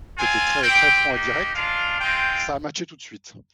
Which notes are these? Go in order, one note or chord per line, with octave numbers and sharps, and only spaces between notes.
C4 F4 G#5
C4 G4 G5
A#3 D#4 G4
G#3 D4 F4 F5
G#3 C4 F4 G5